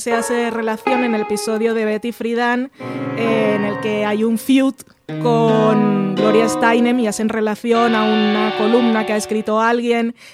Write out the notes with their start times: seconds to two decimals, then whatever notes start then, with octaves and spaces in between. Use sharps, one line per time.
0.11 A4 A#4 C#5
0.87 G#4
2.79 G#2 B2 D3 C4 C#4
3.25 E1 B3 C5 A#5 C#6
5.09 D#3
5.48 B3 D#4
6.17 D#4 F#4 C5 B5
7.75 F#4 D5 F#5 G5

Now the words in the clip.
se hace relación en el episodio de Betty Friedan en el que hay un feud con Gloria Steinem y hacen relación a una columna que ha escrito alguien